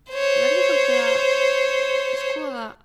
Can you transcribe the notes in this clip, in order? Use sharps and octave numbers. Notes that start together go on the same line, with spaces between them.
C5 C#5